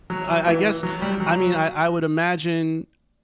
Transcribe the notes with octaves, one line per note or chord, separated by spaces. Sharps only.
F#3
E3
F#3
G3
F#3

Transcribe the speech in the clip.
I, I guess. I mean, I, I would imagine.